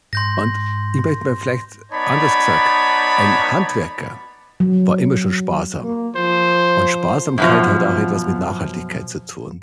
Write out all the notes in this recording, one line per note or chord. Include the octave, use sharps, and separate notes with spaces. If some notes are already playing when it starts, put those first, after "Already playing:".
G#2 C6 G6 A#6
B3 D#4 C#5 D5 A5 B5
F#3
A#3
F3 C5
F#2 B2 F3